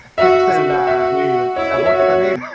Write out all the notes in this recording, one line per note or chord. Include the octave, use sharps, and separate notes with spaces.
F#4 E5
F#4
E5
E4 C#5
C#5
E5
F#4
C#5